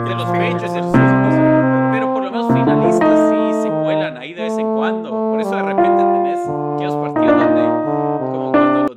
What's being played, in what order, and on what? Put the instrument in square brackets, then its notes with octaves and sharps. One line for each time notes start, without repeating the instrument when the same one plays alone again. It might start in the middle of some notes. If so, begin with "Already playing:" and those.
Already playing: [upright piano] A#2
[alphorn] F3
F3
[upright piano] C3 [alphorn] G3
[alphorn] D#4
C4
A#3
[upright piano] C3
[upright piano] D3 [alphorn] A3
[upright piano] F3
[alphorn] A3 [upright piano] D#4
[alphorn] A3
D#3
A3
A3
G3
[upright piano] F4
[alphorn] D3
[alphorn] A#2 [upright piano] D#4
[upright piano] D4
D#4
[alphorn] D3
C3
[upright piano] D4